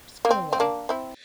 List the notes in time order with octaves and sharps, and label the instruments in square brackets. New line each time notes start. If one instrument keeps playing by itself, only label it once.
[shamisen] A#3
C4
C4
A#3 D4
C4 E4